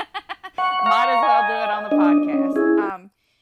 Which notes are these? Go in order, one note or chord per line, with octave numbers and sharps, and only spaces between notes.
F#5 C#6
F5 A#5 C#6
D#5 G#5
D4 D#5
C#4
E4 G#4